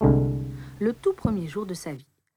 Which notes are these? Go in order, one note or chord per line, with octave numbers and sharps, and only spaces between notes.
C2 D3 G#3 A3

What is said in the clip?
Le tout premier jour de sa vie,